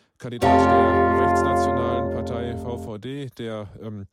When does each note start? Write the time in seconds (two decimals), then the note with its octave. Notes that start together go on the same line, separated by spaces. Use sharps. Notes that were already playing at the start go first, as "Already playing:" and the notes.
0.42 F1 C#4 F4 G4 F5 A5